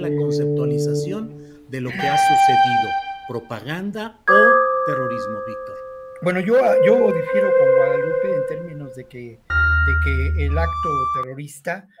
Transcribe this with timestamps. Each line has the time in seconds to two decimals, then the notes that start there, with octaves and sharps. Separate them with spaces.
0.01 D3
1.99 G5
4.28 C5 D6 D#6 G#6
6.62 B4 C5
9.50 D#2 F6 A#6
10.50 D6